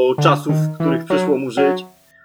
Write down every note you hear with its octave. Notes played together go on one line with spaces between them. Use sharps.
D3
D#3
E3
F#3
F#3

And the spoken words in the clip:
czasów, w których przyszło mu żyć.